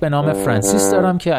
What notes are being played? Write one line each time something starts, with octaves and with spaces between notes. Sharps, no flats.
G2
G2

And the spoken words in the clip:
به نام فرانسیس دارم که